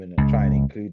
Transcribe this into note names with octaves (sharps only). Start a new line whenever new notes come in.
C#2